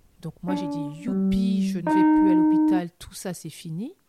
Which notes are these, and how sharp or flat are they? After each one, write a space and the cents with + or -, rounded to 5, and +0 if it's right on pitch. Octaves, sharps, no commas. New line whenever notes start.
D4 -30
G3 -35
D#4 -10